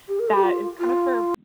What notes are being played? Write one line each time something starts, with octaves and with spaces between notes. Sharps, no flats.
G4
A#4
A4
G4
F4
F4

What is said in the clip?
that is kind of for